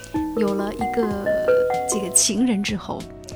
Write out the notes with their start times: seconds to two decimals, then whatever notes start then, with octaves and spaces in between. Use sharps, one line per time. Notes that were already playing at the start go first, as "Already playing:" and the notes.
Already playing: C#5
0.14 D#4
0.37 A#4
0.59 F#4
0.81 F#5
1.03 F#4
1.26 D#5
1.48 B4
1.70 F#5
1.92 F#4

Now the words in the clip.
有了一个这个情人之后，